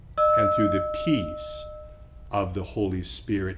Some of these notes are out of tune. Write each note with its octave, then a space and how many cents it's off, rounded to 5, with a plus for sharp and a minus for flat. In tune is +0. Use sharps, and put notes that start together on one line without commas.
D#5 -35 E6 -20